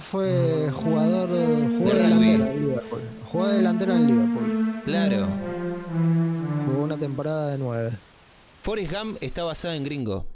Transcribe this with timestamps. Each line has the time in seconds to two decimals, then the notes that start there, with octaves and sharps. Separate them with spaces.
0.23 C3
0.74 A3
1.25 A#3
1.76 A3
3.30 A3
3.80 A#3
4.31 A3
4.83 G3
5.34 F3
5.85 E3
6.36 D3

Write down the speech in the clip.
fue jugador, jugó De delantero en Liverpool. Jugó de delantero en Liverpool. Claro. Jugó una temporada de nueve. Forrest Gump está basada en Gringo.